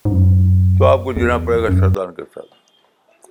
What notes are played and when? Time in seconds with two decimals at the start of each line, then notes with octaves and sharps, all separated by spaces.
0.05 G#2
0.11 F#2
1.17 E2
1.68 F#2